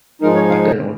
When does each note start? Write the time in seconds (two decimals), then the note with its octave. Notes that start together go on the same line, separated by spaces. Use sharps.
0.22 G#2 F3 G#3 D#4 A#4
0.35 C#5
0.49 F5